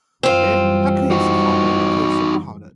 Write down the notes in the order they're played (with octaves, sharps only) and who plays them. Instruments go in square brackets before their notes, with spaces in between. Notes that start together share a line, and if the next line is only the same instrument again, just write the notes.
[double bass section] F#2 E3 G3 [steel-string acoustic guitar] C4 F4
[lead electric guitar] D#4 F#4